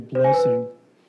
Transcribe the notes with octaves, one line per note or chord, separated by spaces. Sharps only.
C5
G#5
B4